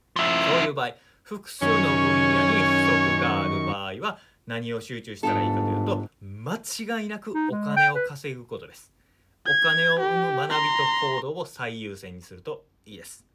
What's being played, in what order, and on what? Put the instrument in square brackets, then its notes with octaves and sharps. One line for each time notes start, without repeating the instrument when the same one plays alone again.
[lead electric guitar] F3 E4
[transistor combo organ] F#2 D#3 C#6 [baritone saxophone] C#4 [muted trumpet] C#5
[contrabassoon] G1 [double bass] G#2 [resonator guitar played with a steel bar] B3 F4 A4
[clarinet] D#4
G#3
G5
B4
[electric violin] G#6
G4
A#5 C6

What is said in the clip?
そういう場合、複数の分野に不足がある場合は何を集中したらいいかというと、間違いなくお金を稼ぐことです。お金を生む学びと行動を最優先にするといいです。